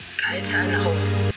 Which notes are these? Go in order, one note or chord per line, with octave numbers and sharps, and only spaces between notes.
G2 G3 A#3 G#4
A#4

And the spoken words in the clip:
Kahit saan ako,